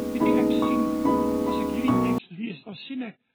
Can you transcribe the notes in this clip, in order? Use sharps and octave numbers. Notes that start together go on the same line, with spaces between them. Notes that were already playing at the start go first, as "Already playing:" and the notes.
Already playing: D#2 C#3 G#3 B3 D#4
D#2 C#3 G#3 B3 D#4 B5
C#6
D#2 C#3 G#3 B3 D#4 B5
B5
B1 B2 F#3 A#3 C#6